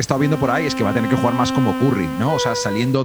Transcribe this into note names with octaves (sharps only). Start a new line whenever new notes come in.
C4
B4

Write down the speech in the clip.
he estado viendo por ahí es que va a tener que jugar más como Curry, ¿no? O sea, saliendo